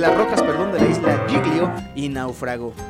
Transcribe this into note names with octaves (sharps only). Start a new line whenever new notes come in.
E4 F#4 A#4 C5 F#5
B3 C#4 E4 A#4 D5 D#5
A#2 E3 F#3 G3 A3
F1 A2 D4 B4 C5 D#6
C2 C3
A#1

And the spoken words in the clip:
las rocas perdón, de la isla Giglio y naufragó.